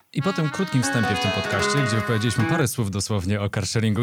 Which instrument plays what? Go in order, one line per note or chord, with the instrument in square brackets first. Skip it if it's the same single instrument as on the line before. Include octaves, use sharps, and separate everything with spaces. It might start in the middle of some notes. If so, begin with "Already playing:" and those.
[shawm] C#4
C#4
D#4
[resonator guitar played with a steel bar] C#4 [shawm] F#4
[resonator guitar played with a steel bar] B3
[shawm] G#4
[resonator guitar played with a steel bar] A3
[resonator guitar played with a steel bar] G#3 [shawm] F#4
[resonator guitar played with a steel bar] F#3
G#3
G#3
E3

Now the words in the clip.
I po tym krótkim wstępie w tym podcaście, gdzie wypowiedzieliśmy parę słów dosłownie o carsharingu,